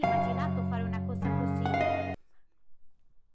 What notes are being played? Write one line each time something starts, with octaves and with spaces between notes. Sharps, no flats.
F#2 C#3 F5
F#2 C#3
F#5
F5
D#5